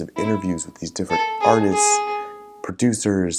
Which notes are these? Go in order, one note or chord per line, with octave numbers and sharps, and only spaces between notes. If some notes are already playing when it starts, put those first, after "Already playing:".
E4
A4
G#4
G#4